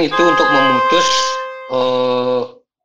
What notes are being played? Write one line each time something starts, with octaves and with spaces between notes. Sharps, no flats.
G#4 C5